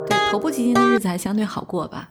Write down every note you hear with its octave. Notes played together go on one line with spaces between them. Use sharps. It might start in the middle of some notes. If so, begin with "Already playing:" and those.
Already playing: C3 D#3
G#4
G4